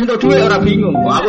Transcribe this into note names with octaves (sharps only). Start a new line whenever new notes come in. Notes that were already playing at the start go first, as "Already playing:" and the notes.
G2 E3 G3 G4
G2 E3 G3
B2 G3 F5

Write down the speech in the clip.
entuk dhuwit ora bingung. Aku